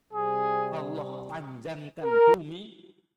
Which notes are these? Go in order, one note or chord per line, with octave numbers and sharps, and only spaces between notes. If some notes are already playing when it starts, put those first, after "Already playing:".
C3 G3 C4 G#4
A#4